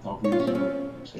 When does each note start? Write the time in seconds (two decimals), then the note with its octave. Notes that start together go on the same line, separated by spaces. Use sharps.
0.24 C#5
0.32 F4
0.40 C#4
0.47 C4
0.55 C#4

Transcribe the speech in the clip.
talvez o, sei